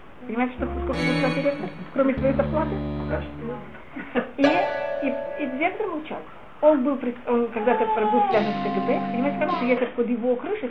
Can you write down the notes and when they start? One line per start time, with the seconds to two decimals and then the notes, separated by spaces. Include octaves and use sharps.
0.20 B3
0.58 C#2 F4
0.93 D#3 E3 D4 B4 C#5 C#7
2.17 D2
4.44 C#5 D5 E5 F#5 G5 A5
8.33 D3 G3 C4 A4 F5
9.50 F#3